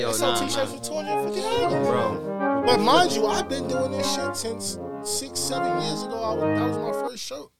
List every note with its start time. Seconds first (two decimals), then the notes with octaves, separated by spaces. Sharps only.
0.17 A#2 F4 F5
0.31 G3
0.47 C#4
0.62 A#2
0.77 A#2
0.91 G3
1.00 G5
1.06 C#3 G#4 G#5
1.21 G#3
1.36 C4
1.50 C#3 G4 G5
1.61 F4 F5
1.65 C#3
1.72 D#4 D#5
1.81 G#3 C#4 C#5
1.95 F2 C4 C5
2.10 D#3
2.25 G3
2.39 C#4 G4 G5
2.55 F2
2.62 G#4 G#5
2.69 D#3
2.85 F2
2.99 C#3
3.14 G#3
3.29 F2 G4 G5
3.44 F2
3.59 C#3
3.73 G2 F4 F5
3.88 G3
3.97 C#5
4.03 C4 C#4 C5
4.13 G5
4.18 G2 F4 F5
4.33 G2
4.49 G3
4.63 F2
4.77 C#3
4.92 G#3
5.08 F2
5.22 F2
5.37 C#3
5.52 F2 F4 F5
5.67 D#3
5.81 G#3
5.96 C4
6.12 F2
6.26 D#3
6.41 G#2 D#4 D#5
6.55 D#3
6.71 G#3
6.86 C#4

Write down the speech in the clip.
yo, They sell nah, t-shirts nah. for two hundred and fifty dollars, bro. bro, But mind you, I've been doing this shit since six, seven years ago. I was that was my first shirt.